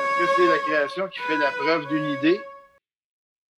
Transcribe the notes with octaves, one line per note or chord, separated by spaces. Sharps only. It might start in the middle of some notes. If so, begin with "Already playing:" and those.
Already playing: C#5
B4
C#5